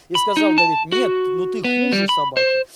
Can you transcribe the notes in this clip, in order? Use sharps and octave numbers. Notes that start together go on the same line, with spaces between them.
B5
D#4
A5
F#4
B3
G3
B5
C5